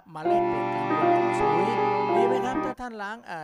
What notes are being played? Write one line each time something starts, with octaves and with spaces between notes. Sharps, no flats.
B2 G3 D4 F4
D#4
F4
G#4
G#4
F4
G4
D#4